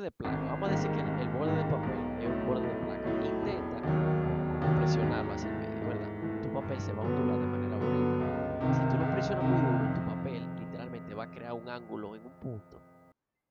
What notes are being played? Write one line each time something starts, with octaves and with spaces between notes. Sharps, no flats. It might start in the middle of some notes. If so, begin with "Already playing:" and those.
G#1
G#2 D#3 G3 A#3
G#1
G#2 D#3 G3 A#3
B1
A2 F#3 A3
B1
A2 F#3 A3
E1
D#2 D#3 F#3
E1
D#2 D#3 F#3
G#2
E3 A3
G#2
E3 A3
G2
D3 F#3 B3
G2
D3 F#3 B3
C#2
C3 D#3
C#2
C3 D#3
F2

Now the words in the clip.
de placa. Vamos a decir que el, el borde del papel es un borde de placa. Intenta como presionarlo hacia el medio, ¿verdad? Tu papel se va a ondular de manera bonita. Si tú lo presionas muy duro, tu papel literalmente va a crear un ángulo en un punto.